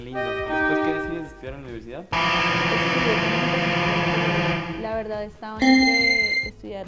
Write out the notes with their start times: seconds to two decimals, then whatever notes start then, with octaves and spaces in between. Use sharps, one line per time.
0.13 G4 D#5
0.47 D#4 G4
2.13 E3 F3
5.62 C4 C7